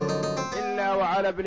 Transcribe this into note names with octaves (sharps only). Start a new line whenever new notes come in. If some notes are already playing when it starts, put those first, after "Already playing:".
Already playing: F#2 D3 F3
D#4
D#4
C4
B3